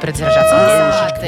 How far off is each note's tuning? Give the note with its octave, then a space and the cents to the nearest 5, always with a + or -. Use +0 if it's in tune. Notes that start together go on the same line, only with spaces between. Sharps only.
D#5 +40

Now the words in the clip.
продержаться. Бэушечка. салаты.